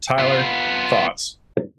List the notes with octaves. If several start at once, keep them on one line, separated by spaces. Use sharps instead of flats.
B3 F4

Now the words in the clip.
Tyler, thoughts?